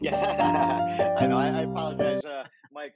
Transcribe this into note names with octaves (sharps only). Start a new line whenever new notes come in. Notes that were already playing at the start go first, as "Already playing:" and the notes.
Already playing: D2 D3 G3
D5 G5
G2 F3 F5 A#5
F5 A#5
F5
D5 G5
C2 C3 G3 F5
C3 G3 D5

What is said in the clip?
Yeah, I know. I, I apologize, uh, Mike.